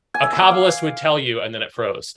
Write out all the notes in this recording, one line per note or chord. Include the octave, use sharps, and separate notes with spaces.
G#5
E5
E6
D6
F5